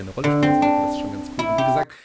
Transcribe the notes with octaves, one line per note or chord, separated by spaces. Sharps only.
D3
C4
D4
E4
G4